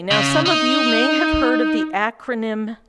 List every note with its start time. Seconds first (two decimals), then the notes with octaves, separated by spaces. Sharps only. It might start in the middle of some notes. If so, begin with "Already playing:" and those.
0.11 C#3
0.46 D#4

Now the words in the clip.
now some of you may have heard of the acronym